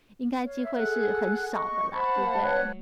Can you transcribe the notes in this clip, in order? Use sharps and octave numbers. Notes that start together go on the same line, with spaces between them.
C#5 F5
E5
G#4 A4 F#5 F#6
D#5 C#6
C5 F#5 A5 B5
B4 C#5 F#5 F#6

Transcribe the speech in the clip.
应该机会是很少的啦，对不对？